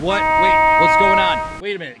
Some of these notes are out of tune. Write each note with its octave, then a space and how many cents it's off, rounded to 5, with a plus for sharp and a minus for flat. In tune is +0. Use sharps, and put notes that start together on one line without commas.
D#4 +15